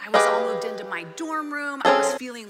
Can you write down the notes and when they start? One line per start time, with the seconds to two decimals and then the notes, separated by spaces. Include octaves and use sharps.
0.14 G4 G#4 B4 D#5 F5
1.85 C4 C#4 G#4 A4